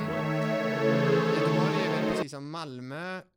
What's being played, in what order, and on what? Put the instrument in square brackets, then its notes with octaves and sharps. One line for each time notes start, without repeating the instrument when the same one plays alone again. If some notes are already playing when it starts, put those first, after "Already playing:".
Already playing: [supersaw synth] D#3 A3 C#5 E5
C#5 E5
C#3 E3 A3 A4 C#5
G#4 C5
D#3 A3 A4 C#5
D#3 F#3 A3 C5 D#5